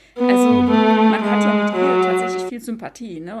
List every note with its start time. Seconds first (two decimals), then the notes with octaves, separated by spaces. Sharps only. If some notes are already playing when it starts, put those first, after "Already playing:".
0.19 B3
0.71 A3
1.24 G#3
1.75 F#3